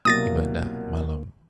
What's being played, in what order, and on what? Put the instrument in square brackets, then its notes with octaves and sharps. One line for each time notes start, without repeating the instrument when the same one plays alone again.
[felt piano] C2 B2 F#3 [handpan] A#3 [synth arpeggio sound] D#6 A6 A#6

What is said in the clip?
ibadah malam